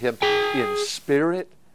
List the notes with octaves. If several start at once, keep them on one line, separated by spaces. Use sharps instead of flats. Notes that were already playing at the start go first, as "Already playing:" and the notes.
G#4 G5